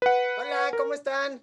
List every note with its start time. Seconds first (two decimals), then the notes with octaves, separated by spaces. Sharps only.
0.02 B4 F#5
0.73 A#4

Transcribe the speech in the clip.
Hola, ¿cómo están?